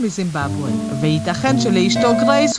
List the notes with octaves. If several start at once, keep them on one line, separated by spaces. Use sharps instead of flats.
G2
A3
B2 A#3
C5 E5 F#5